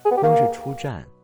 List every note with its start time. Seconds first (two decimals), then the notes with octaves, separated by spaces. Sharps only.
0.05 G#4
0.11 B3
0.17 G4
0.23 A#3